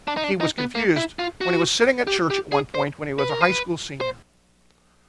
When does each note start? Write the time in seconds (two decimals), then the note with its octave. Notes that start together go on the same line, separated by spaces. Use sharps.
0.08 D4
0.17 D#4
0.24 D4
0.41 D#4
0.58 B3
0.75 A#3
0.96 E4
1.19 F4
1.41 F#4
2.07 G4
2.30 G4
2.52 G#4
2.75 C5
3.19 B4
3.29 A#4
3.41 B4
4.01 C5